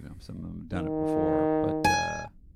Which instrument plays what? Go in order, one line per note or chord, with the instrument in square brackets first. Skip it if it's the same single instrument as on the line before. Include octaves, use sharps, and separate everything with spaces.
[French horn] D#3
[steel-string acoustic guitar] G#5